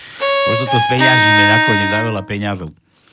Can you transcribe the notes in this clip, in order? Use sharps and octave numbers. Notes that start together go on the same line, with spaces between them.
C#5
G#5
D#4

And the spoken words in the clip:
možno to speňažíme nakoniec za veľa peňazov.